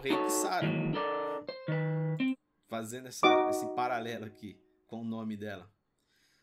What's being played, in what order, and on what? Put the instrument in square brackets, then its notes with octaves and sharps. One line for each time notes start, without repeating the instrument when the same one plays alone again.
[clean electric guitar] D#4 F#4 A4 C#5
D#3 E3 F#3 G#3 A#3
D4 A4 A#4 D5
C5
D#3 B4
C4
[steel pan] D#4 F#4 D#5 D6